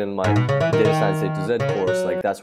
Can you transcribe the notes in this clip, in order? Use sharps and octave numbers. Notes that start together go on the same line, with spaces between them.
G#2
B2
C#3
E3
D#3
D#3
C#3
D#3
F#3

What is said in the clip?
in my data science A to Z course, like that's